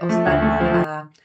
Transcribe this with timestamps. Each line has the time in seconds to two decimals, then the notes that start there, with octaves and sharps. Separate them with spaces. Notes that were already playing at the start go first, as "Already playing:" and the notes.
Already playing: F3
0.09 A3
0.26 D2
0.42 A3
0.60 F3